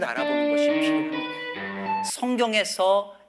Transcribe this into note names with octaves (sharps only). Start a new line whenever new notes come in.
D4
D#3
B4
G2
A5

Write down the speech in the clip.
달아보는 것이 필요합니다. 성경에서